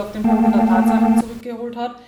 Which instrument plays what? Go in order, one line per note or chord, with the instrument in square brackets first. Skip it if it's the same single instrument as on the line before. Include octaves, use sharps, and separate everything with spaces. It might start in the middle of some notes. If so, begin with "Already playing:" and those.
[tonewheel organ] A3 A#3 F5 G5 A5